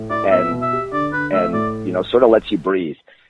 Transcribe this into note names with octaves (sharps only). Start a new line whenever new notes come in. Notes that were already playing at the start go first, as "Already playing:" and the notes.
Already playing: A2
E4 D5
B3 E5
B2
E5
G4
D3 D5
D3 B4
A3 E5
A2 D5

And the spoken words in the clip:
and and you know sort of lets you breathe.